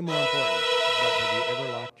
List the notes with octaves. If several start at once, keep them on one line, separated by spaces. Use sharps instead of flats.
A#4 B4 E5